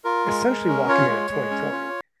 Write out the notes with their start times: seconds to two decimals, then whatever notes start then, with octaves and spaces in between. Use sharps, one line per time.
0.04 F4 A#4
0.26 G#3
0.47 G#3
0.68 C#4
0.88 F4 C#5
1.09 G#3
1.30 G#3
1.51 C#4
1.72 F4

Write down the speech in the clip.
essentially walking in at 2020